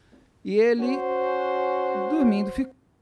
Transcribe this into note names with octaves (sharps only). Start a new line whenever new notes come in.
C#4 F#4 C5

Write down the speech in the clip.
E ele, dormindo, fi,